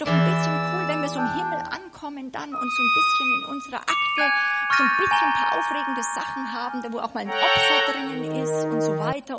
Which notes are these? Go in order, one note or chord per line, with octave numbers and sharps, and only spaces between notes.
E2 E3 E4 D5 E6
D4 G5
D#6
D6 C#7 F7
G#5 F#6 G#6 D#7
C#6 F6 G6 A6 A#6 D#7
G#5 A#5 G7
A4 C#5 F#5 G5 A#5
D#3